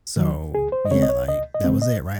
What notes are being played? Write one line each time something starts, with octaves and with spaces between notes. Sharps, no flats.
D#3 F#3
C#2 G#4
C5
D#5
C#3 G#3 C4 C#5
D#5
C#5
C#2 D#5
D#5
C#3 G#3 C4
D#5